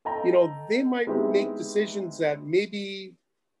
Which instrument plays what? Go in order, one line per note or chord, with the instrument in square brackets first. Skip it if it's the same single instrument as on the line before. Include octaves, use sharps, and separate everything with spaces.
[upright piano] A4 D#5 G5 A5 A#5
G#3 B3 C4 D#4 E4 G4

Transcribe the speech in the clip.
you know, they might make decisions that maybe,